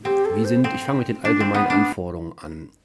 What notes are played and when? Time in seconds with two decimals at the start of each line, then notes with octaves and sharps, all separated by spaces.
0.05 C4 G4
0.25 A4
0.45 C5
0.64 C4
1.25 D4
1.40 C4
1.54 B3
1.70 D4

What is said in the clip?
wie sind, ich fange mit den allgemeinen Anforderungen an.